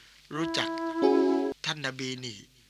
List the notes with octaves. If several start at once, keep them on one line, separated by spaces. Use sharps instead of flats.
E4
C#4 F#4 G#4